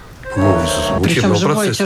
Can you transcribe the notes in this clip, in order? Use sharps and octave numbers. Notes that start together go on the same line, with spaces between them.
C5
G2 D#3 F#3 A3 C#5
B4
C5
C#5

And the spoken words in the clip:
ну, из Причем учебного живое процесса.